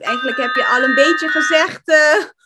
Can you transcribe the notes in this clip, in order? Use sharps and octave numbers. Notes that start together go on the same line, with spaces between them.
D#6 G6
G6 A6
D#6 A#6
G6
D#6
F#6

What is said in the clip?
Eigenlijk heb je al een beetje gezegd uh,